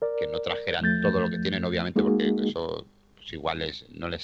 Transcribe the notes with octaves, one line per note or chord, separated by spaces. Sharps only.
A#4 D5
E2 F3 A3 G6 A6
G#3 A#3 D#4 F#4 G#4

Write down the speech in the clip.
que no trajeran todo lo que tienen, obviamente, porque eso pues igual es, no les